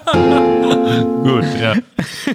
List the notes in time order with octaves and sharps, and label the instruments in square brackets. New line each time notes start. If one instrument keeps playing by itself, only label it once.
[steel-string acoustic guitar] A#3 C4 F4 G#4 A4 G#5